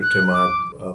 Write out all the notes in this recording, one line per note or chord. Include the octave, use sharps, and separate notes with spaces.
F#6
D6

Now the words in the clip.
it to my uh,